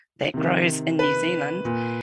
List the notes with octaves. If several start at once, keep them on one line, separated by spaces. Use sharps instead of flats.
C3 D#3
B4
A#2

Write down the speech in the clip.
that grows in New Zealand